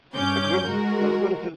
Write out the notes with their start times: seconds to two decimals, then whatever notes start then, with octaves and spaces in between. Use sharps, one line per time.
0.15 G2 C#4 D6 G6
0.64 G#3 F#4 A#4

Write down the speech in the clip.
Окружен словами Торы с всех